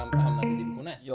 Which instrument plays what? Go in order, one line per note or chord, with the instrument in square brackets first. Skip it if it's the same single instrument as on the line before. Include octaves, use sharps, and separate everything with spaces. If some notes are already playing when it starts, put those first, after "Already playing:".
Already playing: [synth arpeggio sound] D2 [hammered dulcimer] A#4
[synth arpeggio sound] D3
A#3